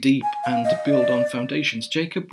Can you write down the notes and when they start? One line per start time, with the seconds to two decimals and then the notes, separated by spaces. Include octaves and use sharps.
0.23 G#5
0.44 F5
0.65 D#5
0.86 D5